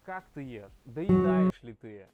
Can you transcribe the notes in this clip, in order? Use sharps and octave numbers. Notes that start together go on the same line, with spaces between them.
F#3